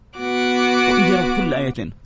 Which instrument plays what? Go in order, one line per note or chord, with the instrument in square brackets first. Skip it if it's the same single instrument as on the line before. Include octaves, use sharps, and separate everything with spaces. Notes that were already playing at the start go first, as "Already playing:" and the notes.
[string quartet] B3 F#4 D6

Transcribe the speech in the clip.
وإن يروا كل آية